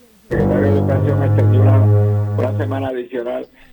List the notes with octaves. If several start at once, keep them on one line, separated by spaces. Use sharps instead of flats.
G1
G#2